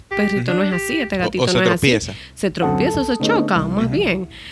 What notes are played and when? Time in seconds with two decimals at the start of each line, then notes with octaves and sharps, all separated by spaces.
0.11 G4
0.48 D4
0.72 G4
2.62 D1 F#2 C4 A4 F#5 D#6
2.86 A4
3.20 D3 A3 B3 C#4 D#4 G#4
3.56 C2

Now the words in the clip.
perrito no es así, este gatito no es así. Se tropieza o se choca, más bien.